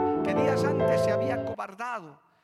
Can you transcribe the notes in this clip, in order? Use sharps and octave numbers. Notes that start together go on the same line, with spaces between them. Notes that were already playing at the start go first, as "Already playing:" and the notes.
Already playing: G2 F#4 A4
E3 A3
D5
A2 A4 C5
E3 G3
A2 C5 E5
G3
F#2